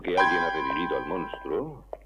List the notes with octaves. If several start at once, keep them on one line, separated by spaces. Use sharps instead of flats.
G5 B5 C6 G6 G#6